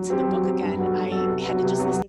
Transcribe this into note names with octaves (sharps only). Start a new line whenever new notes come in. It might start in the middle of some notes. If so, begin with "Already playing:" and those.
Already playing: F#3
C4 G4
F#3
C4 G4
G2
F#3 B3 F#4 A4
G2
F#3 B3 F#4 A4
C3
F#3 B3 F#4
C3
F#3 B3 F#4